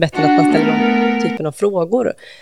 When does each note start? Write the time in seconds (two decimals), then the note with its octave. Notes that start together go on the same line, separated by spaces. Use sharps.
0.13 D4 F#4
0.50 A3 B3 A#4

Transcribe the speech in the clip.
bättre än att man ställer de typen av frågor